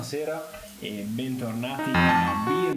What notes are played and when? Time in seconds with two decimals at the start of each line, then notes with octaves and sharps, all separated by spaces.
1.79 D#4
1.94 F2
2.09 A5
2.28 C#6
2.47 F#4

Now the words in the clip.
buonasera e bentornati a Beer